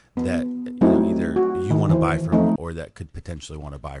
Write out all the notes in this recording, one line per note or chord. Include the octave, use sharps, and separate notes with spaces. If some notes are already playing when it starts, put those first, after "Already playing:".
B3
F#3 G3 A3 C4 D#4 E4
F#4
D#3
E3 C5
F3 A3 C4 D#4